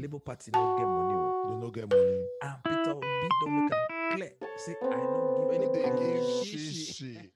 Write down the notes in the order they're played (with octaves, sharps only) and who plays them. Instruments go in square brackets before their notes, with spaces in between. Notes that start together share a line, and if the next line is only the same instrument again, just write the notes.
[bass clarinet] F#4 [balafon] A5
[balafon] B4
[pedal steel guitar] E4
B4
C6
D4
D#5
E4
[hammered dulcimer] A4 C#5 A5
B3 C4
B2 B3